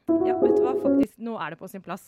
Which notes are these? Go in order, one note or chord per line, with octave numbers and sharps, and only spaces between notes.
E4
F#4
G#4
F#4
C#4